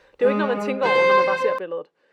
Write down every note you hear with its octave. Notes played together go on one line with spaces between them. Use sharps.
G#3
C5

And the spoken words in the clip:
Det er jo ikke noget, man tænker over, når man bare ser billedet.